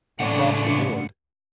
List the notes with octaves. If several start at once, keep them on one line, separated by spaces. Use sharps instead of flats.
A2 C#3 A3 D4 F#5